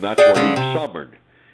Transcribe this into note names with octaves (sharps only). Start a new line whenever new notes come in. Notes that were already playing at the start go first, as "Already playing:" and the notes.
G#4 D5 F#5 G5
G2 D3 G#3 C#4
C3